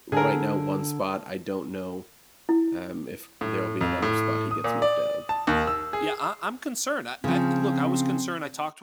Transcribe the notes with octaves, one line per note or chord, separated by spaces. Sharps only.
D3 G#4 A#4
E4
A2
F2
A2
D#6
A#2
D5
A5
D#2
E6
G#4
C#3 F3 C4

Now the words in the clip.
Right now, one spot. I don't know um, if there'll be another spot he gets moved down. Yeah, I, am concerned. I, I, look, I was concerned. I talked